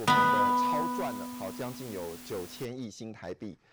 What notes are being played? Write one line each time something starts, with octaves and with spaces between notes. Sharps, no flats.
B3 B5